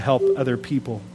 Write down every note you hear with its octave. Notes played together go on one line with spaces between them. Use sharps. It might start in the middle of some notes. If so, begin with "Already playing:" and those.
G4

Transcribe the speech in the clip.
help other people